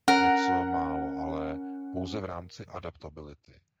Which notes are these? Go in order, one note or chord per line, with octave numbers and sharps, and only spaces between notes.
C#4 A#4 F#5